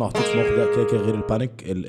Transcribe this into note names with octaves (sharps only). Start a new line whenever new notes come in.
G#3 A#3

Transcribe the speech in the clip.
محطوط في الموقف ده كده كده غير ال panic ال-